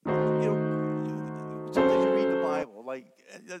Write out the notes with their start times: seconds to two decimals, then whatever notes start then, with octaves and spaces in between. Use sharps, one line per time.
0.05 D#3 A3 D#4 F#4 C5
1.75 F#3 C#4 F#4 A4 C5